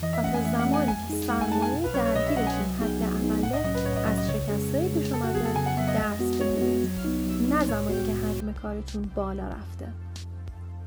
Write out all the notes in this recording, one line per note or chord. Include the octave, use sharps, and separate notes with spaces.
E3 D#5
E5
A3 C#4 F#5
G#5
E3 E5
F#5
A3 C#4
G#5
G#3 G#5
D#4 G#4
G#3 F#5
G#5
D#4 G#4 A5
G#5
B2
B4
F#3 C#4 C#5
C#5
B2 D#5
E5
F#3 C#4 F#5
G#5
F#3
B3 D#4 G#4
F#3
B3 D#4 G#4
A2 F#5
D#5
F#3 C#4 D#5
B4
A2 C#5
D#5
F#3 C#4 D#5
D#5
C#3 C#5
G#3 C#4 G#4
C#3
G#3 C#4 G#4
C#3 A4
F#4
F#3 B3 G#4
A4
C#3 G#5
F#5
F#3 B3 E5
D#5
G#3
B3 F#4
G#3 C#5
B3 F#4
F#3
B3 D#4
F#3
B3 D#4
A2 C#5
G#3 B3 F#4
A2